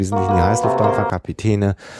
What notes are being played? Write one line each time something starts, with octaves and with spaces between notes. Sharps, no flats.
A#3 F#4
A#3 B4
C3 A3
A#3 C5 C6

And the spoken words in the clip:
Wesentlichen die Heißluftdampfer, Kapitäne.